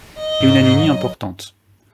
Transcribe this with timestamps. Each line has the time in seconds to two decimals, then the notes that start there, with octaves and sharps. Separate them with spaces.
0.20 D#5
0.40 G#2
0.61 G#2
0.82 F#3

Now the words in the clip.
et une anémie importante.